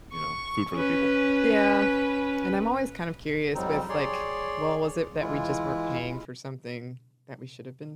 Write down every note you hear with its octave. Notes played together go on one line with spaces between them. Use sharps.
C#6
C#4 B4
F2 G#2 F#3 G3 C4 D#4
G#4 C#5 D5 C6
E3 G#3 E4 F4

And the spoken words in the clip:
You know, food for the people. Yeah. And I'm always kind of curious with like, well, was it that we just weren't paying for something that we should have been